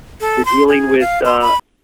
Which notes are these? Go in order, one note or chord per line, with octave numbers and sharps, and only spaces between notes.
A4
C6
G#4
F5
C6
B5